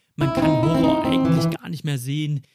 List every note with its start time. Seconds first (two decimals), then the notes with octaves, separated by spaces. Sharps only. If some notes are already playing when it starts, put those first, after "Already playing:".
0.21 E4
0.37 C4
0.42 D#4
0.63 E4
0.74 C4
0.84 D#4
1.05 C4
1.25 E3
1.37 E3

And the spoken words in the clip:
man kann Horror eigentlich gar nicht mehr sehen.